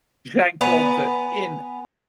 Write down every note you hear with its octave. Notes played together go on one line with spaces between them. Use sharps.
B3 B4 G#5 A#5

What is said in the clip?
zijn klanten in,